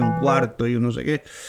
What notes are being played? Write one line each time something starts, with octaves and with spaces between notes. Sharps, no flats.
E3
E3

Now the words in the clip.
un cuarto y un no sé qué,